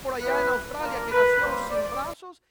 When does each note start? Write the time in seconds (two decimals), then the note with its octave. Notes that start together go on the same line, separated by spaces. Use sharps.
0.21 B3 E4 G4 B4
0.80 A#3 D4 F4 A#4
1.11 B4
1.40 G3 A#3 C#4 C5
1.70 D5